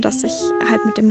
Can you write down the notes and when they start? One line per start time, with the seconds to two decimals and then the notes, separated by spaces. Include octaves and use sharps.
0.09 C4
0.24 E4
0.39 F4 G#4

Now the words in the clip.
dass ich halt mit dem